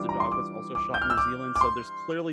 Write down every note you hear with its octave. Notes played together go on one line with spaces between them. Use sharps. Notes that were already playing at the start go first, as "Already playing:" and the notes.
Already playing: E3 G3 D4 F4 D6
A#5
C6
D6
D6
G6
F6
E6
D6
D6
C6